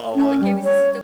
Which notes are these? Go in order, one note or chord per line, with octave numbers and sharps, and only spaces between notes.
C#4
G3
C#5